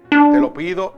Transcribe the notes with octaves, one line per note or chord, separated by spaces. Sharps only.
D4